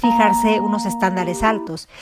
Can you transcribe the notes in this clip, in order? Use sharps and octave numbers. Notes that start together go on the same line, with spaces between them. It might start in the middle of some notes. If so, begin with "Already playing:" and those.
A#3 A#5
A#3
A#3
A#3
G4
E4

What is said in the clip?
fijarse unos estándares altos,